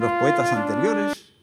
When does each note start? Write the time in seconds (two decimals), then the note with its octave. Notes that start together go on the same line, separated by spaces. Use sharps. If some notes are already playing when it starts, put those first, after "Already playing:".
Already playing: F4
0.56 D4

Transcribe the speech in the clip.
los poetas anteriores,